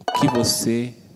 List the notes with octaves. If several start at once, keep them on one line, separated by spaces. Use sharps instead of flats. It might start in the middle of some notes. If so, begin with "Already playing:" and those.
F#5
B5
D5
A5
D#5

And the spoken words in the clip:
que você